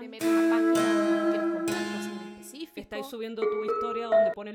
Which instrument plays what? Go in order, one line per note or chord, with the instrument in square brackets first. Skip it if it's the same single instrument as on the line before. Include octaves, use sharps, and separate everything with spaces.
[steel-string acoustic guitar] A3 [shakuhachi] E4
[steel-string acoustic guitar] G#3 D#5 G5
G#3 F4
[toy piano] G#4
A#4
E5